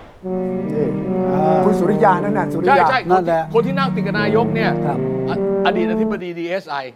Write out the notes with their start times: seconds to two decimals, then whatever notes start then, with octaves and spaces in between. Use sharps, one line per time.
0.24 C3 F#3 G3 A#3
0.64 D#3
1.03 F#3
1.42 F#3
1.82 D#3
2.20 D3
3.38 D#3 F#3 A#3
4.16 A2
4.55 A#2
4.95 C3
5.34 G3
5.72 A3